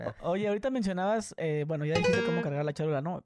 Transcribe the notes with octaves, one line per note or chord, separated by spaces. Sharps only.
G#4
B4
A#3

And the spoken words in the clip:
Oye, ahorita mencionabas, eh, bueno, ya dijiste cómo cargar la charola, ¿no?